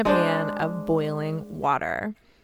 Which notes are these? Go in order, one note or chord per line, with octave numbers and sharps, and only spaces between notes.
G#3 D4 C5